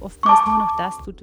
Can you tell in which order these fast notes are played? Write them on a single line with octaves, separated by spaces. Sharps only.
C#6 D6 A5